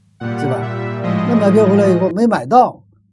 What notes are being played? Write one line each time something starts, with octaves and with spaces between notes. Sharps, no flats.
A#2 G3 F#5
E5
A2 F3 G#3 D#5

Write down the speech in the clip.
是吧？那买票回来以后没买到，